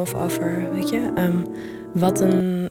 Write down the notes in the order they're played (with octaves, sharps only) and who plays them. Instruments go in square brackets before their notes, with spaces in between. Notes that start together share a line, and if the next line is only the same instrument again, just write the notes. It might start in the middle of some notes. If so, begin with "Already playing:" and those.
[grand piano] B2 G3 A#4
E4
D#4
D#4
C#4
D4
D4
E4
A#2 F#3 A3
C3 F3 G#3 E4
D#4
E4